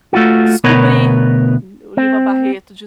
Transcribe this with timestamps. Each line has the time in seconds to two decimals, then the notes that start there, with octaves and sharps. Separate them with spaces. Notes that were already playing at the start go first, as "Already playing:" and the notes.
0.13 A3 F4 F#4
0.64 D2 B2 B3 A#4 B4 C#5
1.97 C4